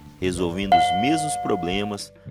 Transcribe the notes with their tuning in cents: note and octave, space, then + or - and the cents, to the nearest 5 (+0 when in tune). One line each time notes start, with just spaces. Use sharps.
F5 +40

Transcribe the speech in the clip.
resolvendo os mesmos problemas